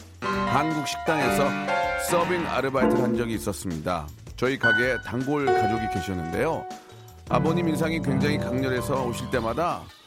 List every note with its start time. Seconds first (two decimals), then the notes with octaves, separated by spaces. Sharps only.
0.22 B2 G3 C6
0.47 F5 B5 A#6
1.06 D5 F#5 G#5 A#5 D#6
1.20 D3 G3 F#4 D5 F5 D#7
1.68 C5 C#5 F5 G5 A5
2.08 G#1 D2 F#3 A#5
2.81 A3 D4 F4 A#4 B4
4.63 F#6
5.47 F#4
7.30 A1 D3 F#3 B3 E4 B5
8.06 E2 A#2 D3 E3 G3
8.77 B5 C6 D6 G#6 B6 C#7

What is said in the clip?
한국 식당에서 서빙 아르바이트를 한 적이 있었습니다. 저희 가게에 단골 가족이 계셨는데요. 아버님 인상이 굉장히 강렬해서 오실 때마다